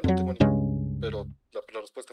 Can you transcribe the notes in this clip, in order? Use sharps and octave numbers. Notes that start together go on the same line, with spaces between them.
F2 F#3
C#2 G2 C#3 G#3